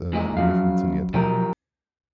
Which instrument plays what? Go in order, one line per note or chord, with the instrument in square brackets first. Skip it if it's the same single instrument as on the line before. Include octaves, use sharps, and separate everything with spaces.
[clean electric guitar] A#2 G#3 D#4
[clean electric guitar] F#2 F5 [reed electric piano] F3 F#3 F#4
[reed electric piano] B2 F#3 [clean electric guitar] F3 G4 A#4